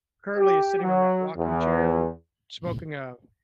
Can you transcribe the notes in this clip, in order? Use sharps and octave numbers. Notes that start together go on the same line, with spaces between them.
G4
F#3
E2